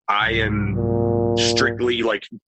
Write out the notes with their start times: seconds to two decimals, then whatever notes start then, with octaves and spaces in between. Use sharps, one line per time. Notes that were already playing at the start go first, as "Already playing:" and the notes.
0.22 C2 G#2 F#3
0.76 A#2